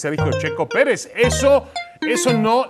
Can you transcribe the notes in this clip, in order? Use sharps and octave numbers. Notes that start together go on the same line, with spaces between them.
G2 D#3 A#4
C5
A#4
A#4
D#2 D#3 C5
D#5
C5
F5
D#4
F4
D#3 F5